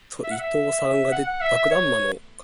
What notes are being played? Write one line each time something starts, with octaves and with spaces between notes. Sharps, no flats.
E5
F#5
E5
F#5
F#5
E5
E5
C#5